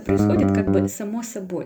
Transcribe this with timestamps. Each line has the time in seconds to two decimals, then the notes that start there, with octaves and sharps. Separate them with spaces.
0.09 G2
0.19 G#2
0.36 G#2
0.43 G2
0.67 G2